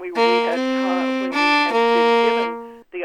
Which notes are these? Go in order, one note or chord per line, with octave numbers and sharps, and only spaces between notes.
A#3
C4
D4
A#3